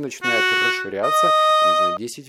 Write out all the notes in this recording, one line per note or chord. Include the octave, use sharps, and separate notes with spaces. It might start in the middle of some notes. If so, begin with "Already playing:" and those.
F#4
D#5